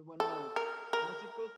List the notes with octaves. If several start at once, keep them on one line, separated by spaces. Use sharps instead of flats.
A4
A#4
A#4